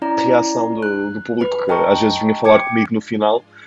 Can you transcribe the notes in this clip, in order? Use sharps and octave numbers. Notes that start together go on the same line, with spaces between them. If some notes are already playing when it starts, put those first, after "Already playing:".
C#4 E4 D5 A#5
F#6
B4
D#5 G5 A5 A#5 C#6
G5 D6 G#6 C#7 D7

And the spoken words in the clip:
reação do, do público que às vezes vinha falar comigo no final